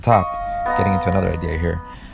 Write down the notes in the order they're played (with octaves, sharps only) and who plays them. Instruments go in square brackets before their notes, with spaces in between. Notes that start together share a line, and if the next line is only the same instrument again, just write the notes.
[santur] D#5 C#6 [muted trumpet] F5
[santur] B3 D#5 A#5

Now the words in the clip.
top, getting into another idea here.